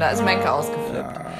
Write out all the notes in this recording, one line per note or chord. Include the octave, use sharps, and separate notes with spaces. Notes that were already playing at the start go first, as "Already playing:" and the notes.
D#2 D#3 G#3 A#3
A#3